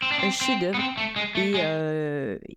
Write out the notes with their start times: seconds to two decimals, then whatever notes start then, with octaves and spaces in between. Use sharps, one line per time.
0.02 C4
0.12 D4
0.19 C4
0.41 C4
0.74 B3
0.79 C4
0.98 A3
1.16 G#3
1.35 A3
1.54 G#3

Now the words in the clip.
un, chef-d'œuvre. Et, euh,